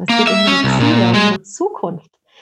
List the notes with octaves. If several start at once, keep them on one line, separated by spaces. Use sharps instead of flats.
A#3
E5
C#4
C2
A#2
G#3